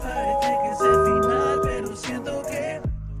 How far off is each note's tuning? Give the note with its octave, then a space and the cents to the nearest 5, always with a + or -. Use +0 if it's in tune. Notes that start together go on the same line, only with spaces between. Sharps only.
C#5 +0 G#5 +0
G4 +0 E5 -35 D#6 -5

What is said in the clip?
Parece que es el final, pero siento que